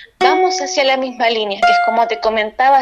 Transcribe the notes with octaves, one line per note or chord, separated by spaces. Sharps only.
F#4
F5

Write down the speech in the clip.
vamos hacia la misma línea, que es como te comentaba,